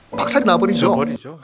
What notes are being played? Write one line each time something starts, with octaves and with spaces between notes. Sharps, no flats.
A#2 F3 A#3 C#4 B4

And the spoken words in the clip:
박살이 나버리죠. 버리죠.